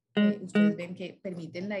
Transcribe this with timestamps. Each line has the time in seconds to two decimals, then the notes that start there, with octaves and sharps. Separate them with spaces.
0.17 G#3
0.55 G#3